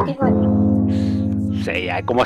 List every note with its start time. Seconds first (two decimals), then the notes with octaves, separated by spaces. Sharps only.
0.22 F2 G#2